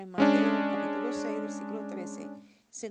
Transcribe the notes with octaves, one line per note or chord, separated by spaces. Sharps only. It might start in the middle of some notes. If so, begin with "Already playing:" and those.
G#3 C#4 D4